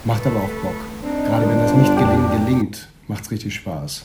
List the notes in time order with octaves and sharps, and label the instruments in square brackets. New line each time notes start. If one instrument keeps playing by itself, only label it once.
[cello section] A3 A4 B4
[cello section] C4 D#4 [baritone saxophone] D4
[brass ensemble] G1 [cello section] G3 C5
[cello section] F2 B2 A#3 [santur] G4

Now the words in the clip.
Macht aber auch Bock. Gerade wenn das nicht gelingen, gelingt, macht es richtig Spaß.